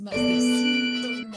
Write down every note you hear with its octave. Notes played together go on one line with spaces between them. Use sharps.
B3 A4 D5 F#6 D7